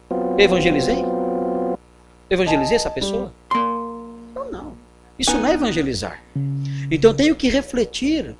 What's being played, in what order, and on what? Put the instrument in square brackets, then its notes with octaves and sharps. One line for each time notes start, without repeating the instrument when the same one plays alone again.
[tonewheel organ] F#3 B3 C4 F4
[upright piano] D#5 G#5 A5
G3
[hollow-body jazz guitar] A#3 C6
[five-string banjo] B3 D#4 G#5
[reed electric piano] C#3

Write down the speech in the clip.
Eu evangelizei? evangelizei essa pessoa? Não, não. Isso não é evangelizar. Então eu tenho que refletir